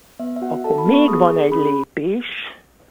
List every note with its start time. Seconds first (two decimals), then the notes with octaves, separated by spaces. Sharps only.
0.20 B3 E5
0.36 E5
0.42 F#4 F#5
0.64 A4 A5
0.78 B5
0.86 B3
0.94 C#6
1.08 G#4 D#6
1.30 G#4
1.52 C#4 B5